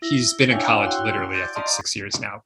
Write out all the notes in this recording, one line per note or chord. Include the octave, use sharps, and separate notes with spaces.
E4 A#6 G7
D4 E4 C#5 F5 G5 G#5
F#4 F#5 G5 C6 E6
D5 G6 A6
D5 D#5 F5 A5 A#5 C6